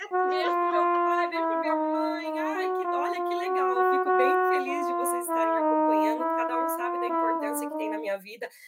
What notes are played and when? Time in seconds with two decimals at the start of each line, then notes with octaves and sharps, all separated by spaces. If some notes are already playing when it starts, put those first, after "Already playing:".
0.12 F#4
0.42 F4
0.72 F4
1.33 E4
1.64 D#4
2.24 D#4
2.55 F#4
2.84 F4
3.15 F4
3.45 F#4
3.76 F#4
4.06 F#4
4.67 F4
5.28 E4
5.59 D#4
6.19 E4
6.49 E4
6.79 F4
7.10 E4
7.40 D4
7.71 D#4